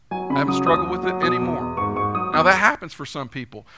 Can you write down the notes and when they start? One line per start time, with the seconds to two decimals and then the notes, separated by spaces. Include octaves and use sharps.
0.11 F#3 G#5
0.30 C#3 B5
0.48 F#3 D#6
0.66 D#2 D#6
0.85 F#3
1.03 F#3
1.22 B2 D#6
1.40 E2
1.59 E2
1.77 G#2 C#6
1.96 G#2 C#6
2.15 F#3 D#6
2.33 E2 D#6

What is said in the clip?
I haven't struggled with it anymore. Now that happens for some people.